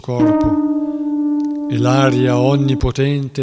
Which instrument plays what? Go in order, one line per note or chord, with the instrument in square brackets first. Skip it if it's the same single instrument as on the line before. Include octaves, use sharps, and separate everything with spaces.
[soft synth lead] D4 [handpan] D#4